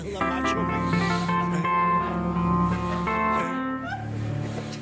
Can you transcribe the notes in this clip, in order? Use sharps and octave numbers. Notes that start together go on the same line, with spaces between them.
C4 E4 G4
E4 G4
F3
F4 A4
F3 A4
G4
F4 A4
F3 A4 C5
F3 A4 C5
F3
F3
F3
A3 A4 C5
C4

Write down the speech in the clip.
hedder Macho Man. Hey, hey,